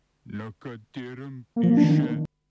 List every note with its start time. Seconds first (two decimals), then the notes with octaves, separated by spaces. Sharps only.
1.56 A#3
1.63 F3
1.70 A#3
1.77 D4
1.84 D#3